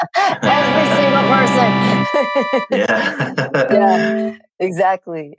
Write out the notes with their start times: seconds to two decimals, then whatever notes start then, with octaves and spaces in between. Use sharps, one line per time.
0.45 C2 C#4 D5 B5
3.71 A3 G4 E5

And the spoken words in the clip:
Every single person. yeah. yeah. Exactly.